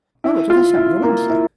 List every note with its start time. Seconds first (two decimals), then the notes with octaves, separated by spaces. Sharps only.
0.24 E4
0.50 F4
0.76 E4
1.03 A#3
1.30 E4